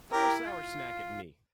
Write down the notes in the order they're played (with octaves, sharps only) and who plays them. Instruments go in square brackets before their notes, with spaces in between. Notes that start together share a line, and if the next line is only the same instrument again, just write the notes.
[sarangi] E4 [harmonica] G4 A#4
[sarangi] F4